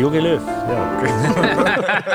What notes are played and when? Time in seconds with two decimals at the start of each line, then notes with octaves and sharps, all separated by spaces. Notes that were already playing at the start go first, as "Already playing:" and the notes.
Already playing: A2 A4
0.17 F3 A3 D4
0.47 A2 F4
0.69 B4
0.77 F3 A3 D4 A4
0.92 G4
1.06 A2 A4
1.28 B4
1.36 G3 B3 D4 A4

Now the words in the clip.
Jogi Löw, ja. Ah, okay.